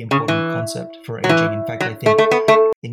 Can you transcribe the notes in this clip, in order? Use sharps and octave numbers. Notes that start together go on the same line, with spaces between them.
C#3
E3
F#3
E3
F#3
A3
A3
B3
A3